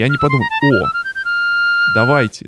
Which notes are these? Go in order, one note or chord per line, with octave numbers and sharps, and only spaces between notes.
F6
E6
C6
A#5
A5
A#5
F6
E6
F6
G6
G6
F6